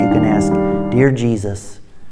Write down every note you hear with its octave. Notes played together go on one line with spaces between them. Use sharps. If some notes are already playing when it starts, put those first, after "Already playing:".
Already playing: G3 D4 F5
D#2
G3
G3
G3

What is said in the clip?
You can ask, Dear Jesus,